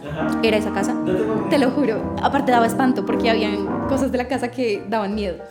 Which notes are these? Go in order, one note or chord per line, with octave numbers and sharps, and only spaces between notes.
D#3 A#3 D#4
D#3 A#3 D#4
G#1 G2 E3
G#1 G2 E3
A#2 G3 B3 D#4 G4
A#2 G3 B3 D#4 G4
G#1 G#2 E3 A#3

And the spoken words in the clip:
Ajá. Era esa casa. No te, te, lo juro. Aparte daba espanto porque habían cosas de la casa que daban miedo.